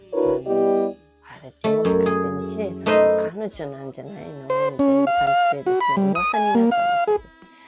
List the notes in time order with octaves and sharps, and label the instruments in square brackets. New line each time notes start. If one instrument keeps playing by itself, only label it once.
[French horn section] D4 E4 F#4 A#4 B4 C#5
G3 B3 E4 G4 D5 D#5
[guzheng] A3
F#2
G#4
A3 D#4 B4 C5 D#5
[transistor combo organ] C5
C#4
F5
F5
F#4
B5
G3
D#6
G#5
A#3
F5
G#4